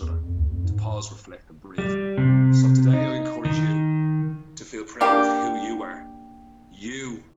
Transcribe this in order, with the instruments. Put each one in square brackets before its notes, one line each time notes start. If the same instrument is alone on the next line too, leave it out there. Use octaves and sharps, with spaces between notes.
[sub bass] E2
F2
D2
F2
G#2
G#2
[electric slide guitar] G3
C3
D#4
D#3
[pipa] A#3 D4 G4